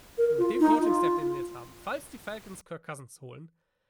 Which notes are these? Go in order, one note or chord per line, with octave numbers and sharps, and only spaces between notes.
A#4
F4
D#4
F4